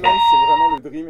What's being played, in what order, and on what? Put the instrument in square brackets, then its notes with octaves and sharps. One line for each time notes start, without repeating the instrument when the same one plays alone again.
[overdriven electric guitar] A#5